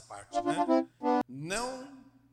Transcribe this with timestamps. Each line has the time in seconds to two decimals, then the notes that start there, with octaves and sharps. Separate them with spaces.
0.33 D4 F4
0.45 D4 F4
0.57 D4 F4
0.68 C4 E4
1.03 B3 D4